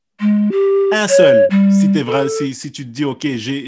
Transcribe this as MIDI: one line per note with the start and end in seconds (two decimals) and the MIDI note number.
0.20 0.49 56
0.51 0.91 67
1.09 1.45 73
1.50 1.95 55
2.07 2.43 69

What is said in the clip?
Un seul, si, es vrai, si, si, tu te dis, OK,